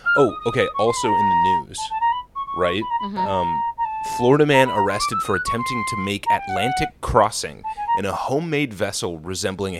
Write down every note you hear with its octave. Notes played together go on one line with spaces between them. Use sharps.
F6
E6
D#6
D#6
D#6
C#6
C6
B5
A5
A#5
A5
A5
A#5
B5
C#6
C#6
B5
A#5
B5
A#5
A5
A#5
A#5
A5
A#5
B5
A#5
C6
D6
E6
D#6
F#6
C#6
C6
A#5
G5
F#5
F5
F#5
A5
G#5
A#5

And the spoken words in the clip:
Oh, okay. Also in the news, right? Mm-hmm. Um, Florida man arrested for attempting to make Atlantic crossing in a homemade vessel resembling a